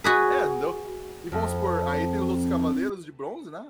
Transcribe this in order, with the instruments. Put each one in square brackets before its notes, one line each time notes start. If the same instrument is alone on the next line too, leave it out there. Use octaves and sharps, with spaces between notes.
[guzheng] F#4 G#4 B4
[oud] F2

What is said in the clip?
É, entendeu? E vamos supor, aí tem os outros cavaleiros de bronze, né?